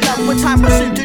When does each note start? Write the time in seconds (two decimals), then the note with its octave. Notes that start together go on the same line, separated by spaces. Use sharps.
0.17 B3 A4
0.63 B4 E5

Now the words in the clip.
love, but time was soon to